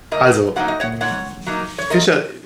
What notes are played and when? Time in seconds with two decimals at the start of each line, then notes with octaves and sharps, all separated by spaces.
0.12 G#2 A#4 D#5
0.56 F#3 A#3 D#4 F#5
0.68 D#5
0.80 C#5 F#5
1.01 G#2 C#5 F#5
1.46 F#3 A#3 D#4
1.78 C#5
1.90 A#2 A#4 D#5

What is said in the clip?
Also, Fischer,